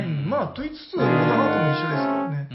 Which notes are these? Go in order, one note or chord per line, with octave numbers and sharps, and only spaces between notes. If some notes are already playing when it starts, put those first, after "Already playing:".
D#3 D4 F4 F#4 G#4
D#5 F#5
C3 A3 C#4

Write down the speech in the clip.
んまあ、と言いつつ、うんモダンアートも一緒ですけどねう。